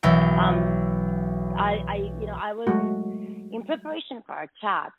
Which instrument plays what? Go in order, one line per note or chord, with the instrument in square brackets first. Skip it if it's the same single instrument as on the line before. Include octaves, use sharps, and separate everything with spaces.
[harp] B1 E3 F#3 E4 G5
[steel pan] F#3 G#3 A3 F#4